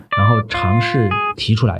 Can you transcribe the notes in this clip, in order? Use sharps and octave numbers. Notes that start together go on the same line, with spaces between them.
D5
F4
G#4